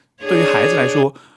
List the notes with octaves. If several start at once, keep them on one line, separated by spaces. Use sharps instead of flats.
D4 G#4 C#5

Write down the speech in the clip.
对于孩子来说。